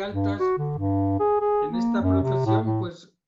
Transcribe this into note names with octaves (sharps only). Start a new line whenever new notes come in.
G2
F#4
D3
G2
G#4
G#4
A#3
F#2
C3
A2
A2